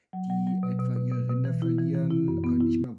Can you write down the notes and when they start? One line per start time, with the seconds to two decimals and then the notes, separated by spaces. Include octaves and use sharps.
0.13 F#3
0.30 F#3
0.47 F#3
0.63 B2
0.79 B2
0.96 B2
1.12 B2
1.29 B2
1.45 E3
1.62 E4
1.79 E3
1.95 E3
2.11 E4
2.28 F#2
2.44 B3
2.61 E4